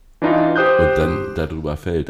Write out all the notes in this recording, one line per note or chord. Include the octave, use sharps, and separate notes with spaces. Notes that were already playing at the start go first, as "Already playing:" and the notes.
E3 D4 D#4 F4
G4 C5 D#6 F#6 G6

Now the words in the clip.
Und dann darüber fällt.